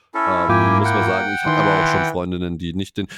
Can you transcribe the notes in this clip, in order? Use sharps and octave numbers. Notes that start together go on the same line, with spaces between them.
C#4 E4 A4
G#2 A#3 F4 G4 G5 G#5 D6
F#5 G5
D#3 E3 C6